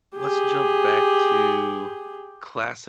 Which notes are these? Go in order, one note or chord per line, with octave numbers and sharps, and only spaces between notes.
G4 G#4